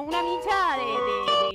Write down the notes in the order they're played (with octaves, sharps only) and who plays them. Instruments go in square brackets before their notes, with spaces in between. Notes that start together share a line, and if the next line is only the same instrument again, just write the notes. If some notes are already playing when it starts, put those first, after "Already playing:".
[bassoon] B2 [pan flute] A#5
[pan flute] C#6
[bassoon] C#3
B3
[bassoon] A#2 [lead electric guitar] D5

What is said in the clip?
una micha de, de,